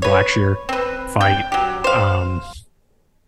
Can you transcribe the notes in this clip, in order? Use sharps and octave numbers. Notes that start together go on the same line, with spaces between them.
B4 C#5
C4 B4
G5
F#3 G4
C5 F5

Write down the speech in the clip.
Blackshear fight. Um,